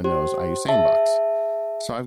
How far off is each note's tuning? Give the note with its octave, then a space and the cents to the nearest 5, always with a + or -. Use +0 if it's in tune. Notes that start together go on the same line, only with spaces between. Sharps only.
G4 -35 C5 +25
G#4 +0 E5 +0 A5 +0